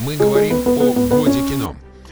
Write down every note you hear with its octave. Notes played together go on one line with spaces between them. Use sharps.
G#3 G#4
G#3 G#4
B3 B4
B3 B4
B3 B4
B3 B4
B3 B4
C#4 C#5